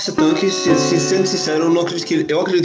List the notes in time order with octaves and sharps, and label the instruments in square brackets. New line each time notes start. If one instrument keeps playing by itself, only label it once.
[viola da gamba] C#4 F#4 [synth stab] D#4
[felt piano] D3 C4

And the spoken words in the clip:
ser tanque, se, se- sendo sincero, eu não acredito que eu acredito